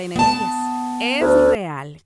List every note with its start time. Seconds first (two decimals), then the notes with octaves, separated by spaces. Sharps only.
0.16 B3 A5
1.21 D2